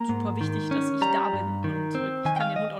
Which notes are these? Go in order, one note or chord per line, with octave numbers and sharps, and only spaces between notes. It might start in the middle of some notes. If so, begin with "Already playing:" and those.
Already playing: A#3 A#5
G#2
D#3
C#4
G3 A#5
G2
D#3
C4
D#3 G#5
G5
F5
D#5